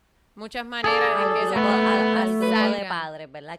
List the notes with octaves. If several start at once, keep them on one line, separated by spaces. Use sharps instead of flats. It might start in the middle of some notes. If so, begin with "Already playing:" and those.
G#4 A4 D5
A4
A3 B3
B4